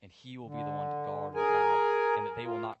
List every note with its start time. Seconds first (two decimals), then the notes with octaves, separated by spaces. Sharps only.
0.44 D3
1.35 G#4 A#4 G#5
2.44 F4